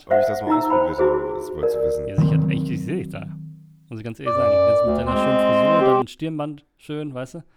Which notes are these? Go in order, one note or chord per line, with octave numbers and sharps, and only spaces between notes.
C5 E5 F#5
D#4 E4 A#5 E6
C5 G5 B5
E4 F#4 G#4 C5
A#4 D5
D#3 F#3 G#3 C4
F#2 D5
D2
G#3 C4
G4